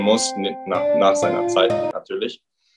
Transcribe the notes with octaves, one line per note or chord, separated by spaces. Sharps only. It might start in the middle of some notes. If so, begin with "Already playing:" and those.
Already playing: C4
D4
F4
D#4